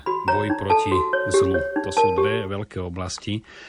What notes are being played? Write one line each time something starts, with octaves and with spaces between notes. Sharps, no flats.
F#4 B5
C#5 A#5
D#4
A4 A5
F#4
C#5
G4
C#5
D#4
A#4 A5
G4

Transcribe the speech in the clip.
boj proti zlu. To sú dve veľké oblasti,